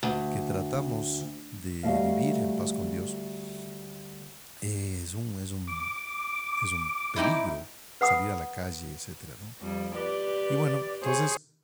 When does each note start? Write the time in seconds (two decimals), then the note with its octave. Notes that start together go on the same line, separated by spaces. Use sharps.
0.03 D2
1.83 D2 G3 A3 D#5 F5
5.67 D6
7.16 C4 D#4 E4
8.01 B4 F#5 B5 D#6
9.61 F2 G3
9.96 G4 B4 D5
11.02 G#4 C5 C#5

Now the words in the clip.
que tratamos de vivir en paz con Dios, es un, es un, es un peligro salir a la calle, etcétera, ¿no? Y bueno, entonces